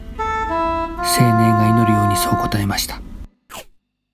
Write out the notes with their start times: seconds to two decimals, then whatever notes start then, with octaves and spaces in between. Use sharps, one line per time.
0.19 A4
0.49 E4
0.98 F4